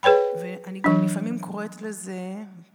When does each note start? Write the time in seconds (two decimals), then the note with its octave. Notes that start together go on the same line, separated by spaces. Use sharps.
0.03 G#4 B4 C#5 G5 B5
0.84 E3 F#3 D4